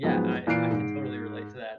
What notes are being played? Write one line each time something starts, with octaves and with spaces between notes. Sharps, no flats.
G#2 F3 F#3 G#3 B3
A#2 E3 F#6 C7 D7
G#2